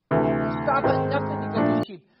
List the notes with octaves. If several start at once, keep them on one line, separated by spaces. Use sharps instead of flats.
D2 C3 E3 A3
G#2 D#3 G#3 C4
A#2 F3 A3 D4